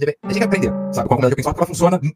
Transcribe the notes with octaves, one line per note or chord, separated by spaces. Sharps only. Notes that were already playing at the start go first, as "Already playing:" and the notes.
C#3 G3 A3